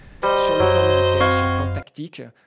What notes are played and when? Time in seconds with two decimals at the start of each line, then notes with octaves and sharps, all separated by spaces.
0.23 G3 C5 D#5
0.60 F#2 F#3 C#5
1.20 C4 F5 C#6 G#6